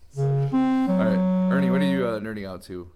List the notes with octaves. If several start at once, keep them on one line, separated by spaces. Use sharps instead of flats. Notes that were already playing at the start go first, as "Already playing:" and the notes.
C#3
C4
F#3